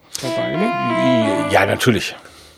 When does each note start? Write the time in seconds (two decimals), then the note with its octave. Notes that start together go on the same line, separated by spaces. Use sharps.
0.22 E4
0.56 F4
0.89 E4
1.24 D4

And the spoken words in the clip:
Bei beiden? Ja, natürlich.